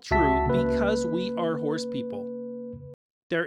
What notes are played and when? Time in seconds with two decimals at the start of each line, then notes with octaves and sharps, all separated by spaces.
0.11 C#2 F#4 E5 A5 B6
0.46 C#3 A#3 B4